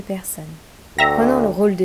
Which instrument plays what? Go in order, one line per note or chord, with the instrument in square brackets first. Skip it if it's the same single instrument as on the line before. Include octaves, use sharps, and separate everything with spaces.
[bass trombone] D2 [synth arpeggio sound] E5 A#5 A#6 [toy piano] G5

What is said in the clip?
personnes, prenant le rôle de